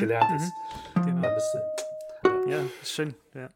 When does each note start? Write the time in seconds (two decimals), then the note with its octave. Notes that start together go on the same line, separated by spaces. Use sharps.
0.22 A5
0.96 F3
1.23 D#5
2.25 F#4